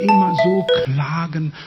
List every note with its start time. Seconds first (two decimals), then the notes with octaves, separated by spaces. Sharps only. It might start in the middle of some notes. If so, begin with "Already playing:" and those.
Already playing: B4
0.09 A5
0.39 E5
0.69 B4